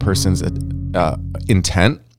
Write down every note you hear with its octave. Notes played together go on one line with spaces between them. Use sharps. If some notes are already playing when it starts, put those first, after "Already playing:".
F1 C#3